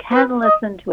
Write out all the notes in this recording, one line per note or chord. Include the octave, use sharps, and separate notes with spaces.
B4
D#5